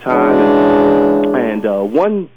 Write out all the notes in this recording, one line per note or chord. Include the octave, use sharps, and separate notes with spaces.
C#3 E3 G#3 D4 F#4 C#5